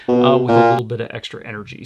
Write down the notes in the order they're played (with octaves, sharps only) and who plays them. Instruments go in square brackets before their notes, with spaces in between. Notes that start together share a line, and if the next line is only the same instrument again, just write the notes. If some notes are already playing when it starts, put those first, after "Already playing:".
[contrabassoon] B2
A#2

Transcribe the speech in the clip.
uh, with a little bit of extra energy.